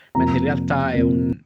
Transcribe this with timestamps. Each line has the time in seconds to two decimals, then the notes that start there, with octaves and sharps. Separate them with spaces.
0.15 F2 C3 F3 A#3 A#5
0.93 F2 C3 F3 A#3